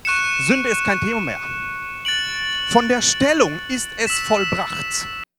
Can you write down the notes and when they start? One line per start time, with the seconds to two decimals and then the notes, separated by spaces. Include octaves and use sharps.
0.05 C#6 F#6 C#7 E7
2.05 F#6 A6 D7 F#7
4.06 E6 B6 E7